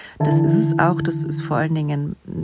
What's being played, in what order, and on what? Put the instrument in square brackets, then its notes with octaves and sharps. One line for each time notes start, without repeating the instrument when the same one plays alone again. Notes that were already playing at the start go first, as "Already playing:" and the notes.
[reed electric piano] D3 E3 E4 A5